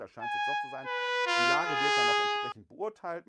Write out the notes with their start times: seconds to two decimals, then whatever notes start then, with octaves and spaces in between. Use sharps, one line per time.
0.21 G#5
0.86 B4
1.26 F4
1.66 G#4